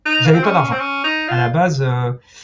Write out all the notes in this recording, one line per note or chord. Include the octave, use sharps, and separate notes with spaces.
D#4
A#3
C4
C#4
C4
C#4
D#4
F4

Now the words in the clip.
j'avais pas d'argent. À la base, euh,